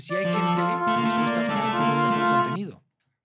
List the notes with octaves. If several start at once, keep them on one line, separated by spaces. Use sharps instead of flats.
D5
F3
A4
F4
F4
A3
A#3
A3 F4
A#3
D5
A3 A4
G#3
A3
F4
A#3
F4
A3
F4